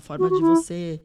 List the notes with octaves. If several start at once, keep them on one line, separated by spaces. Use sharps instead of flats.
F#4
F#4
E4